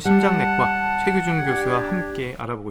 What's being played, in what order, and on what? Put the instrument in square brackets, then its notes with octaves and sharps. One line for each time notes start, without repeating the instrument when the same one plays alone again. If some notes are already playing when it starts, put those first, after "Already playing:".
[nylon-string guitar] G3 [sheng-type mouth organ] F#5 [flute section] A5
[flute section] D4 G4 G#6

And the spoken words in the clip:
심장내과 최규준 교수와 함께 알아보고